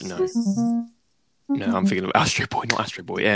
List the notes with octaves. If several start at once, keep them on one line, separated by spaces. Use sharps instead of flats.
F#4
A#3
G3
A#3
C#4
A#3
G3